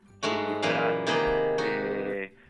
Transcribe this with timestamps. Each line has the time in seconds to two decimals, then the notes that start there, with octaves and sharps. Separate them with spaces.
0.23 G#2 G#3 A3 F#4
0.62 F#2 A#2 E3 B4 F5
1.07 C3 D#3 A#3 G#4 B4 D#5
1.58 D#4 F#4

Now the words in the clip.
O sigui, prats, eh,